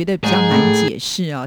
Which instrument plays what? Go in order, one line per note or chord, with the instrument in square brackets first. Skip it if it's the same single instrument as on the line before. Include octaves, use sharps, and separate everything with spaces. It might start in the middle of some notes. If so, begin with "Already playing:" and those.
[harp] G#2 [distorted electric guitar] G#4
[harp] A2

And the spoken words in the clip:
觉得比较难解释哦。